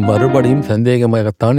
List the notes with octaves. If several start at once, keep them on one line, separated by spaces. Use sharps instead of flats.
F2 F5
F4
F2
D#4
G3